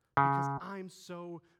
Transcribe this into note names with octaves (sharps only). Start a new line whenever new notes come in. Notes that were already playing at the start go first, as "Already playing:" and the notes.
C#3